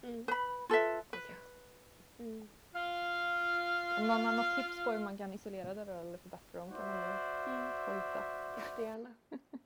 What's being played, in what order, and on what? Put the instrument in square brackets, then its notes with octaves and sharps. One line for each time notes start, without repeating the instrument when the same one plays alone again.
[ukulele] B4 B5
F4 A4 B4 E5
B4
[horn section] F4 F5
[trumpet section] F#4 C5 D5 E5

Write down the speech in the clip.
Mm. Sånt. Mm. Om någon har något tips på hur man kan isolera dörrar eller förbättra dem kan de ju Mm. hojta. Jättegärna.